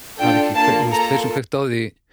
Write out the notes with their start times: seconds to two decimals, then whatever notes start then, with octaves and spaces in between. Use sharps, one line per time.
0.20 D4 F4 A4 G5
0.55 A#3 D4 F4 A5
0.92 A#3 F4 A4 A#5